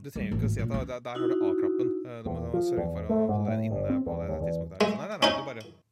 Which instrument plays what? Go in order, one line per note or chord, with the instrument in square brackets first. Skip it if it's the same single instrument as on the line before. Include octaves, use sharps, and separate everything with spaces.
[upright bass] G3
A1
G#1
A#2
C#4
[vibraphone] D#4 E4 F#4
[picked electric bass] E2
F3
E2
A3
G#2
A2
G1
C4
E2
D#2
E2
[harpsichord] G#3
C#4 D#4